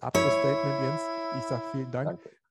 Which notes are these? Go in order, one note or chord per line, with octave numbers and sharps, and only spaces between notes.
E4 C#5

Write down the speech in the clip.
Abschlussstatement, Jens. Ich sage vielen Dank. Danke.